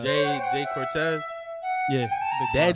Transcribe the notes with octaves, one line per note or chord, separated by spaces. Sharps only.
C5
C#5
F#5
G5
F#5
E5
F#5
G5
G#5
A5
A#5
A5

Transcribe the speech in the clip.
Jay Jhay Cortez. Yeah, big That five.